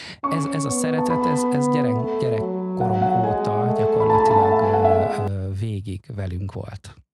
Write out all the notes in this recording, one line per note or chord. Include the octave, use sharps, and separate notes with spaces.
C#4 C#6
B3
A5
B5
A3
F#3
F#5
F#5
G#3 G#5
A3
B5
A5
G#5
A5
A5
F#5
E5
G#5
F#5
E5
G#3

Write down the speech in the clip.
ez, ez a szeretet, ez, ez gyerek, gyerekkorom óta gyakorlatilag ö, ö, végig velünk volt.